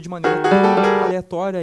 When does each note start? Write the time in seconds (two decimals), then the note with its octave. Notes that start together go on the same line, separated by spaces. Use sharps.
0.24 D#3 F#4 G#4
0.44 F#4 G#4
0.51 G3
0.63 G4 A4
0.77 G3
0.83 G#4 A#4